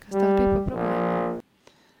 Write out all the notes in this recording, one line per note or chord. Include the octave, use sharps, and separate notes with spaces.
G3
A#1